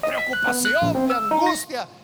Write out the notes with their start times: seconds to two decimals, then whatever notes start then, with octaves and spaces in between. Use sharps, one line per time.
0.03 D#5
0.18 B6
0.33 F#6
0.47 B3
0.65 F#6
0.82 A#1
0.95 C4
1.10 E6
1.31 D#4
1.46 A#6